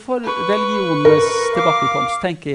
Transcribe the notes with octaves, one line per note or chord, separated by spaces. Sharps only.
B4 C#6
A#4
F5 D6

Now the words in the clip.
for religionenes tilbakekomst tenker